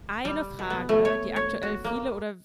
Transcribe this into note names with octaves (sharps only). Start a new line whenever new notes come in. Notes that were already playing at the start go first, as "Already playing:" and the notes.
G3
B2
B3
A3
C#5
C#5
F#4
A#3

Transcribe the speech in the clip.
eine Frage, die aktuell viele oder